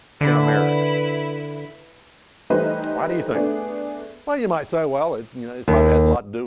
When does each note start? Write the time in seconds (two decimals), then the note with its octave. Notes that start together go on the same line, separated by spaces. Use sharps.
0.21 D3 E4 B4 B5
2.50 E3 G3 A3 D#4 B4 C5
3.34 A3 B3 D4 G#4
5.68 D#2